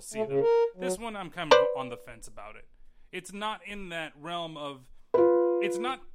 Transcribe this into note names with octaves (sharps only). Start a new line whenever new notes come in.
A3
C#3
A#4
F#3
B4 C5 D5
F4 B4